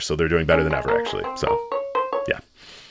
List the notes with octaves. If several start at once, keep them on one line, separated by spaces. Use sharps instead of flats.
C#4
G#3
A#3
G#3
C4
A#4
C#5
C5
C#5